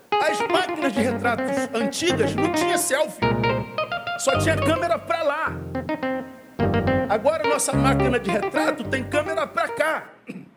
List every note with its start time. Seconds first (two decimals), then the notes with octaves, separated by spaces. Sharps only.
0.12 G#4
0.29 G#4
0.40 A#4
0.50 F4
0.55 G4
0.69 F4
0.82 F4
0.96 G2 G3 C#4
1.11 A#3
1.24 C4
1.38 C4
1.48 C#4
1.57 C4
1.81 C#4
2.09 G1 G2 D#3 G#3 C4
2.23 C#4
2.38 G4
2.45 F4
2.54 D#4
2.61 F4
3.22 C2 A#2 G#3 A#4
3.44 A#4
3.49 C5
3.78 D#5
3.92 F5
4.07 F5
4.29 F5
4.34 G1 G2 D#3 G3 D#5
4.57 D#5
4.62 C#5
4.76 C5
5.47 F2 C3 D#3
5.75 C4
5.89 D#4
6.03 C4
6.59 G1 F2 D#3 G3 A#3
6.74 A#3
6.87 C4
7.44 A#4
7.73 C#2 C#3 G#3
8.00 G4
8.29 F4
8.43 G4
8.56 D#4
8.85 G1 G2 G3
9.13 F4
9.26 G4
9.69 A#4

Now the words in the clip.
As máquinas de retratos antigas não tinha selfie. Só tinha câmera para lá. Agora nossa máquina de retrato tem câmera para cá.